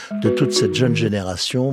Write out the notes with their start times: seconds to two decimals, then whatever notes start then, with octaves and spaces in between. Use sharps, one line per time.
0.11 G#3
0.25 B3 F#4 B4
0.41 G#3 F#4
0.56 D#4 F#4
0.72 D#3
0.86 D#3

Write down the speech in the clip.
de toute cette jeune génération.